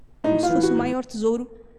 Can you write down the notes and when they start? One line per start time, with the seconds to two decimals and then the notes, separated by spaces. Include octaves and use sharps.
0.24 A2 D#4
0.43 F4
0.49 E3
0.63 F#4
0.76 A2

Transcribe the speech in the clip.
como se fosse o maior tesouro,